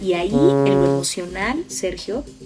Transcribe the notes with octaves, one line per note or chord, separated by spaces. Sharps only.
C#3